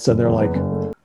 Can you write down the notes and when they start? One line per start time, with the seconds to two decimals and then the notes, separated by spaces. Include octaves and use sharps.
0.09 F#1
0.25 E2
0.40 F#1 B4
0.55 F#1
0.72 A3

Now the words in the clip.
a sudden they're like,